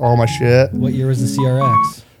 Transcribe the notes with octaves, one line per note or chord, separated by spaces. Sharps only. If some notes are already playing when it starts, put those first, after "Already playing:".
E2 G#5
C#3 E3
F#2
C#3 G#3 B3
B2
G#3 C#4
C#3 B5
E3 A3 C#6
C#6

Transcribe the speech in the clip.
all my shit. What year was the CRX?